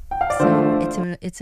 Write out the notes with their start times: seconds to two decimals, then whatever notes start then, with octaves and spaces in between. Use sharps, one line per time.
0.11 G5
0.21 F5
0.30 D5
0.39 D3 F3 A3 C5